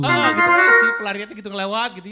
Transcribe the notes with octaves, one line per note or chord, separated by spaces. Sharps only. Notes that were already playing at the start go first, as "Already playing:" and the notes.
F4
D#4
F4
F4
F#4
A#4